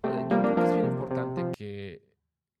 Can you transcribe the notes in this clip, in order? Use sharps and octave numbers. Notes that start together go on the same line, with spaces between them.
C3 A3 C4
A3
F3 G3 A#3
A#3 D4
F3 A#3 D4
C3
C3
F3